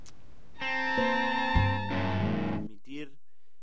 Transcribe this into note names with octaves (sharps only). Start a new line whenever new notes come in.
C4 A5 A#5
A#3 B4 C5
G2
F#2 A#2 C#4
D#3 G#3 A#3